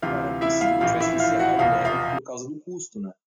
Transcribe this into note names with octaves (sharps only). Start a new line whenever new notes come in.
D2 C3 E3 F4 F5
E4 E5
F4 F5
A#1 A2 E3 F4 F5
E4 E5
F4 F5
F#4 F#5
F1 E2 B2 F4 F5
F4 F5